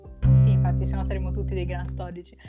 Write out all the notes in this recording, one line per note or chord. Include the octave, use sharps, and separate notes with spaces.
C2 C3